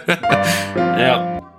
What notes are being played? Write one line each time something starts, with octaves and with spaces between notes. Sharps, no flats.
F5
G2 D5
F3 C4 F4